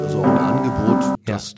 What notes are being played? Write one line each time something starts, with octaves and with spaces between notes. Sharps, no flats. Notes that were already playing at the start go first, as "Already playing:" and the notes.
Already playing: D3 F#4
C2 C3 G3
C3 G3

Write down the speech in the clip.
Also auch ein Angebot, das, ja.